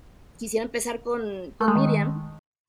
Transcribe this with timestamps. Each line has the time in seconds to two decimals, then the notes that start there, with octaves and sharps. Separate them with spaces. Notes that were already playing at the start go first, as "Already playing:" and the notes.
1.61 A3
1.68 G#3
1.75 D#3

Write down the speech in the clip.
quisiera empezar con, con Miriam,